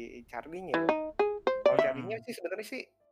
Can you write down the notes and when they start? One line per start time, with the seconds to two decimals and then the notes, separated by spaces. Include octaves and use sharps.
0.74 E3
0.89 D#4
1.19 G#4
1.47 C5
1.66 D5
1.78 E5